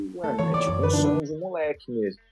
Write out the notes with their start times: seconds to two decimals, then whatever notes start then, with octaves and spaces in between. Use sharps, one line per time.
0.24 A3 A4
0.39 E3 C#5
0.54 E3 D5
0.69 F#2
0.83 D3 B4
0.93 D4
0.98 F#3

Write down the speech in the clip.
mano, é tipo um sonho de um moleque mesmo.